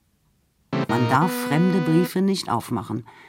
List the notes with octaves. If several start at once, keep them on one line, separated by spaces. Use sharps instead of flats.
C#3 E3 G3 A3 C4
A#2 D#4 A#4
B3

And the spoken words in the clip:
Man darf fremde Briefe nicht aufmachen.